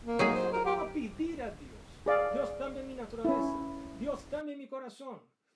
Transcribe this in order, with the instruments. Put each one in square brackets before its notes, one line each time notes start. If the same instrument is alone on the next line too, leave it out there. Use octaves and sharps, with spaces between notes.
[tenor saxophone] A#3
[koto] F#3 D#4 G#4
[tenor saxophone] C5
A#4
G4
[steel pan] G#4 D5 F5
C#4 E4